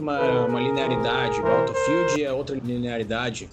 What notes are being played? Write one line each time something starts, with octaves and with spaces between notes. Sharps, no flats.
C3 D#3 A4 B4
G#4 A#4
C3 E3
C3 E3 A#4 C5
A#4 C5